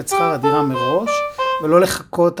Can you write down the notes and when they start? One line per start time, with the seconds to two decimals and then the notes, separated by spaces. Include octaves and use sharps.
0.11 G4
0.44 A4
0.74 C5
1.06 D5
1.39 C5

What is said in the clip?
את שכר הדירה מראש, ולא לחכות